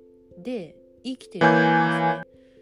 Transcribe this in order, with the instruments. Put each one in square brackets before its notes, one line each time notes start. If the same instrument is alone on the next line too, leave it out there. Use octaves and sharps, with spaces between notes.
[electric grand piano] E3 A#3 C#5 G#5 G6